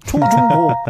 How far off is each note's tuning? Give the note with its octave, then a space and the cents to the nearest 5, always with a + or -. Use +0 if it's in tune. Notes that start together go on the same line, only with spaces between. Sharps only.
F5 +0 A#5 +0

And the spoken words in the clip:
초 중 고